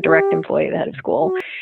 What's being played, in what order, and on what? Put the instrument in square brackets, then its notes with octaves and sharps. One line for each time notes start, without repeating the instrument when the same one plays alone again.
[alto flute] G4
F#4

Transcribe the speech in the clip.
direct employee, the head of school.